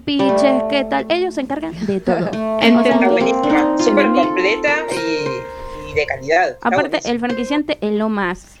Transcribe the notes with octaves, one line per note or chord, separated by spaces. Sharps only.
G3
A3
A3
A3
A#3
C4
D4
D#4
F4
A4
A#4
C5
A#4
C5
C5